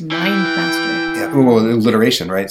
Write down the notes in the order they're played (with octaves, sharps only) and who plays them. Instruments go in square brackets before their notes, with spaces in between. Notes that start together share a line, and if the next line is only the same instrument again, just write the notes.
[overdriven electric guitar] E3 [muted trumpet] G5